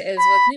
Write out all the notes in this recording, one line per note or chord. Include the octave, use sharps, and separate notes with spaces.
B5